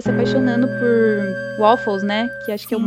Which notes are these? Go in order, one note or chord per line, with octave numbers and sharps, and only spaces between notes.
B2 G#3 C#5 G6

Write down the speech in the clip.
se apaixonando por waffles, né? Que acho que é o Sim.